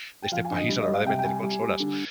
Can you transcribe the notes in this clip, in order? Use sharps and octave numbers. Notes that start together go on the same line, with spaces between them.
G5
F3 F5
G#5
D3
D#5
G3
D#5
G3
F5
C3 G5
G5
G3 G#5
G3
G3
D3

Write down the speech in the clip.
de este país a la hora de vender consolas.